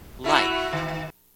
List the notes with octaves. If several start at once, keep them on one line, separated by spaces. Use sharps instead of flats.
A3 E4 F#4
D#3